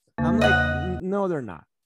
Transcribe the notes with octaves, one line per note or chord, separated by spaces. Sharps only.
E2 C#3 A#3
D#5 F#5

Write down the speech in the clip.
I'm like, no, they're not.